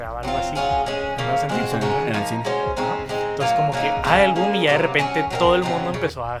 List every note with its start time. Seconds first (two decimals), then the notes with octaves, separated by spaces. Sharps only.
0.23 F#3 C4 F4
0.55 F#3 C#4 F4 G#4
0.86 G#3 C#4 G#4
1.18 C#3 F3 A#3
1.49 G#3 C4 F#4
1.81 C#3 G#3 D#4 F#4
2.14 F3 A#3 D#4
2.45 G#3 C#4 F#4 C5
2.77 C#3 G#3 C4 D#4
3.09 G#3 C4 D#4
3.40 F#3 A#3 F4
3.72 C#3 F#3 A#3 D#4
4.04 C#3 F3 G#3 C#4
4.36 A#3 C#4 G#4
4.67 C3 F#3 A#3
4.99 F#3 C#4 G#4
5.31 F#3 C4 D#4 A#4
5.62 C#3 F#3 C4 D#4
5.94 C#3